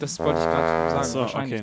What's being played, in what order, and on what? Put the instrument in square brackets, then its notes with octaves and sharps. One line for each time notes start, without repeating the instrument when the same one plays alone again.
[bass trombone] E2